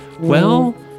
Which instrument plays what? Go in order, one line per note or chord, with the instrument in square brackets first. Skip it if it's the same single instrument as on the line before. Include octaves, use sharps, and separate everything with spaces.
[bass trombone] E3